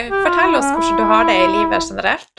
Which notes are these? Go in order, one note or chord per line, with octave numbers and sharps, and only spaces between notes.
G4
F4
E4
C#4
E4